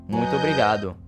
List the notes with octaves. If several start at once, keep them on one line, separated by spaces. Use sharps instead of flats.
F#3 B4 D#5 G#5 G6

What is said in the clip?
Muito obrigado.